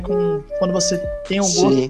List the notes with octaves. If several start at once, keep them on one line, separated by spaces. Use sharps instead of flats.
G#4
D5
G#4